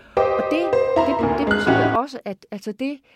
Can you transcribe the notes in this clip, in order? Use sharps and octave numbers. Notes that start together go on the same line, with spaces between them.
G4 C5 D#5 G5 D6
C5
E4 A#5 C6
D2 A#3
G#3 F#6
A2 E3 C#4 D#4 F#4 G4